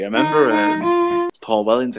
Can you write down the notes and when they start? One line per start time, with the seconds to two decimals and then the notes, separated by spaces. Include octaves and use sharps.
0.15 D#4
0.51 D#4
0.83 F4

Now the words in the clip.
I remember um, Paul Wellens.